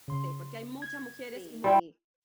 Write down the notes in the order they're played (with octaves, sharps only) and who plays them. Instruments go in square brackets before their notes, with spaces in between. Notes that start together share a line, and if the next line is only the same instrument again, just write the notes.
[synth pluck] C#3 C6
G#6
[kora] G3 E4 [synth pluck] G5 C6